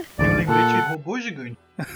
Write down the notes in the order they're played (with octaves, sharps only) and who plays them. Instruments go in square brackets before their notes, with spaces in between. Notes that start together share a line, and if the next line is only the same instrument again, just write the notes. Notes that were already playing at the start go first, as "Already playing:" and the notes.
[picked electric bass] A1 D2 G#2 [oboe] D5
[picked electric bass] A#2 [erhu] A4 [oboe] F#5